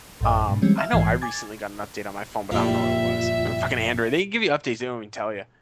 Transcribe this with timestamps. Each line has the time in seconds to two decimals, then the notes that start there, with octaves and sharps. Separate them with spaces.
0.21 A1 F#2 D#5
0.47 G#2 B2
0.62 E3 G3 G#3 C4 C#4
0.78 E5 F5 F6
0.93 A#1 G#2 E3 G#6 C7
1.21 G#5 D6 G#6 A6
2.51 F#1 F2 A#2 G3 A#3 F4 E5